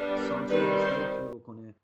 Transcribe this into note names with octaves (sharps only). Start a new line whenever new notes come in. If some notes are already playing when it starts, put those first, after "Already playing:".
Already playing: G3 B3 D4
A#4
D#3 G3 C4 B4
C5